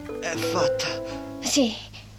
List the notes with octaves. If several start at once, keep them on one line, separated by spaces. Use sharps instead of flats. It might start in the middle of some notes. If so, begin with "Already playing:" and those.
Already playing: D4
B3 A4
A2
B4
C4 C5
E4
C#4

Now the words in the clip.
È fatta. Sì,